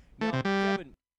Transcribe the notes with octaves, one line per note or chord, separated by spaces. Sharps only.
A3
C3
G3